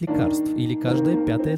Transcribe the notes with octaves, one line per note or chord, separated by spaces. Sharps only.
D#3 A#3 D4
D#3 A#3 C4
A#3
C4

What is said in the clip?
лекарств или каждое пятое